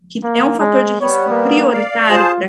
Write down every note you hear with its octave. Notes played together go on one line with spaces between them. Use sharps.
A#3
G#3
G3 B3 C#5
A#3
D5 F5
F4 G#4 C5 A5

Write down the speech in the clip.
que é um fator de risco prioritário para